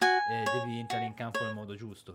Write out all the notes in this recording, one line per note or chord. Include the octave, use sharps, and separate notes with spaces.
F#4 G#5
C#5
F#4
C#5